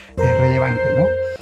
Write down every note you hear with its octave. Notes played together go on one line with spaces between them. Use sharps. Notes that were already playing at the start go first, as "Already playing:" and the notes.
F2 A#4 C5 A#5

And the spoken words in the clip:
eh, relevante, ¿no?